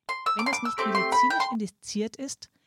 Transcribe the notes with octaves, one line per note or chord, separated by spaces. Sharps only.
C6
E6
D6
C6
D6
E6
A3 C4 G4 D6
C6
B5
G5
C6